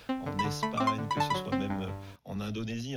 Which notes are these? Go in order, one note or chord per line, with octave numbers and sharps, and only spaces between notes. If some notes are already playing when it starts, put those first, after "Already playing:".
C4
D3
B5
D3
A3 B5
C4 D6
C6
D3
B5
D3 A5
F#3 B5
C4
G2
G2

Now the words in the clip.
en Espagne, que ce soit même en Indonésie.